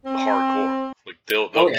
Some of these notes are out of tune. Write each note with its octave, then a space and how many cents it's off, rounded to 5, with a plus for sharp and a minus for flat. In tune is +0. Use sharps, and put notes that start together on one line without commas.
C4 +25